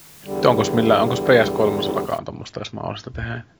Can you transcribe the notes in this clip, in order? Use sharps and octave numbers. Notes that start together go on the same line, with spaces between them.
E2 D3 G3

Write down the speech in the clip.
Onko millä, onko PS3 tuommoista edes mahdollista tehdä?